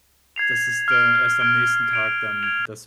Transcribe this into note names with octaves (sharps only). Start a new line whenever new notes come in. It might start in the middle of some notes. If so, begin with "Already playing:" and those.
G#6 C7 F7
F6 G#6 D7 G7
F6 G#6 D7 G7
G#6 D7 F7
G#6 D7 F7